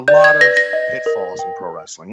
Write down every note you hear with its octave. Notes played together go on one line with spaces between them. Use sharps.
D5 G6
G#6
B4 A#6
A#6
D#5
A#4
G5